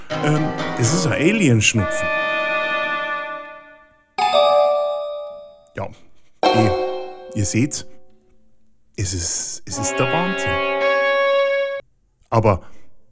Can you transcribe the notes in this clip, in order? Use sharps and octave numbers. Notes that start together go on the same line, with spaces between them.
B2 D#3 B3 C4
F3 G4
E2 D#4 F#4 A#4 B5
D#3 A#3 C#4 E4
D4 D#5
G#4 F#5 G#5 A5
D5 E5 D6 D#6
F#4 C5 G5
C3 C#4
C#5